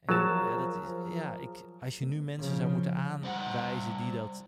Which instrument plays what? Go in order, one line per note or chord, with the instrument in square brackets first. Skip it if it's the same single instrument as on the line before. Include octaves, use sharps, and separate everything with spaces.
[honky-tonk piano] F3 G#4 A#4 [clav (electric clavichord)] F#3 A5
[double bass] C#3 F3
[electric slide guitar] G3 C5 F#5